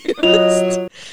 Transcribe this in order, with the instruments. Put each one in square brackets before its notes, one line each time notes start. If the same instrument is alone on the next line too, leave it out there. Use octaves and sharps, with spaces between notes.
[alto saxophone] F#3 [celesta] F4 F7 [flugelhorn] D#5